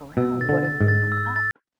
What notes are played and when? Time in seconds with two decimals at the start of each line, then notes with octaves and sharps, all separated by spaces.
0.17 B2 E6
0.41 A6
0.49 D3
0.65 A6
0.81 G#2
0.88 A6
1.12 E6
1.36 A6